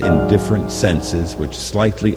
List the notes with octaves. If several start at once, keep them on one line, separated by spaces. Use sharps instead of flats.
G#1 F#3 G#3 D5 F5 F6